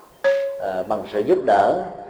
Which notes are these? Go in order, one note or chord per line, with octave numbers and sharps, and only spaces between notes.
C#5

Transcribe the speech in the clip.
à, bằng sự giúp đỡ